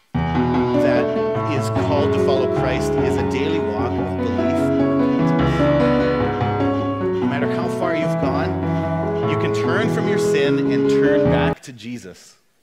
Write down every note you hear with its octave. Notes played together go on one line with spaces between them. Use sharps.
E2
B2
B2
D4
A3
A3
A2
A2
F#2
G#3
F#3
E4
D2
G#3
F#2
F#2
G#3
G#3
F#2
F#2
B3
E4
C#3
C#4
B3
E3
C#2
D4
B3
B3
G#2
G#2
C#4
C#4
F#3
B2
A3
A3
E4
E3
F#2
F#2
E3
E3
G#3
A2
G#3
B2
E3
G#3
G#3
C#3
G#3
G#3
D4
E2